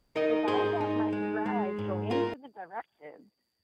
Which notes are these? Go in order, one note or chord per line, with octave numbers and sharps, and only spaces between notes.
D#4 A#4 D#5
G#2 G#4 C5
D#4
G#3
G#3
G#2
F4 A#4